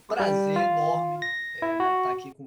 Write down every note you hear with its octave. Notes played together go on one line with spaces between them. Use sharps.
G3
F4
A#6
E4
F#4